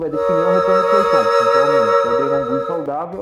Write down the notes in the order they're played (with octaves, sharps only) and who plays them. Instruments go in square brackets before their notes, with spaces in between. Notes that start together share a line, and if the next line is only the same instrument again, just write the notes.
[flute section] A#4 C#5 D#6 E6